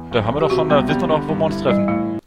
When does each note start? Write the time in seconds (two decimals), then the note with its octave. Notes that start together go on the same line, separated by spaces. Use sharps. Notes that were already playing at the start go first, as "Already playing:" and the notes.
Already playing: E2
0.11 F#1
0.31 F#1
0.41 G4
0.50 C3 F#4
0.70 C2 B3
0.89 G3 B3
1.09 D3
1.29 G2
1.49 E4
1.69 E3 G3
1.88 A2 A3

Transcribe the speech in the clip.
Da haben wir doch schon, da wissen wir doch, wo wir uns treffen.